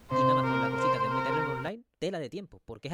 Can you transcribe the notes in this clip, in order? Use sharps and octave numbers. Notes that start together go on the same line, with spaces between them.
C3 C5
A#4
C5
A#4